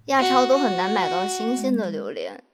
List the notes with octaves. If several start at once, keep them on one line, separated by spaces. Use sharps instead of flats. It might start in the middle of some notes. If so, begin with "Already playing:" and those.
F#4
F#4